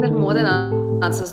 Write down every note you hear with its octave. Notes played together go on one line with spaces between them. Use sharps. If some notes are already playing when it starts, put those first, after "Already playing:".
Already playing: D3 D#3 A3 A4 A#4
D3 D#4
C4 D#4
A2 G4
A2 A4
A2